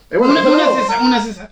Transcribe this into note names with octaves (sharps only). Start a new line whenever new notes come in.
C5
A#4